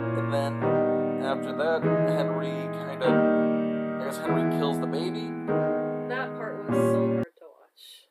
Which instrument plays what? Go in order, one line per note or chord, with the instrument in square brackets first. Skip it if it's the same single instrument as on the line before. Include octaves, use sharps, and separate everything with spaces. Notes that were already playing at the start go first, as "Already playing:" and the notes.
Already playing: [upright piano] A#2 A#3 C#4 E4
D#3 G3 B3 D#4
E3 G#3 D#4
D#3 G3 A#3 D#4
E3 G#3 B3 E4
D#3 G#3 B3 D#4
A#2 G3 C#4